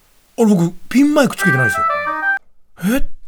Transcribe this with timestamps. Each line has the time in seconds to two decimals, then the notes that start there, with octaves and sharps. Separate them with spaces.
1.40 G4
1.56 G5
1.74 E5
1.90 D5
2.07 D#4
2.22 G5